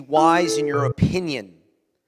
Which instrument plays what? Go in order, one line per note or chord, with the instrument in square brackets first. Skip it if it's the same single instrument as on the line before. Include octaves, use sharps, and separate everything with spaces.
[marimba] E4
A4
B2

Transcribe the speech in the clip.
wise in your opinion.